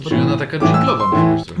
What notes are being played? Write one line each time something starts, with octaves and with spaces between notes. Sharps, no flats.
A2 E3
A2 E3 D6
E6
D6
C6
A2 E3